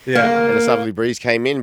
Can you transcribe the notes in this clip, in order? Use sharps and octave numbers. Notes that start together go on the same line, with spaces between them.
A#3